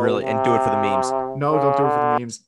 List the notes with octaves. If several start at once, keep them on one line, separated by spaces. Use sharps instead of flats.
C3
C#3
D3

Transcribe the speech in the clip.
really and do it for the memes? No, don't do it for the memes.